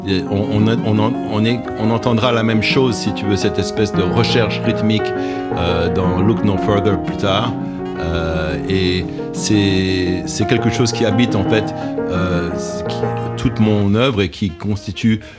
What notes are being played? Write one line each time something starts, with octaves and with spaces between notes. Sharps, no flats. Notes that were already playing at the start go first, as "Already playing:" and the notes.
Already playing: F#3 F4
C#3
C4
C#3
F#3
F#3
C#4
F4
D#4
C4
F#4
D#4
G#3
G#3
D#4
D#3
F#3
F#4
C4
F#4
G#3
G#3
G#3
F3
A#2
A#2
G#3
G#3
G#3
F#4
C#4
F#4
A#2
A#3
A#3
F3
F#3
C#4
F4
F4
D#3
F#3
C3
C#4
F#3
F#4
F#4
F#4
F3
C#3
F3
C#3
D#3
A#3
F#3
D#3
F#3
D#3
D#3
D#3
F4
A#2
A#2
A#2
C4
D#3
D#3
D#3
C#4
A#3
F3
F3
G#3
G#3
A#2
A#2